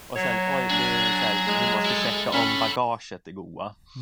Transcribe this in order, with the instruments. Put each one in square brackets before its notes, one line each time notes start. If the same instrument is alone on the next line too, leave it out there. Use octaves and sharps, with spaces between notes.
[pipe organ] F#3 [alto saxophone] C#5
[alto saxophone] D4 [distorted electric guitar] G#4 G#5
[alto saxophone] G#3
[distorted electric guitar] E4 A4
[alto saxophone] C#4 [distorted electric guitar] A4 F#5 [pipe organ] B5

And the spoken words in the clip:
Och sen, oj, det är så här, ni måste checka om bagaget i Goa.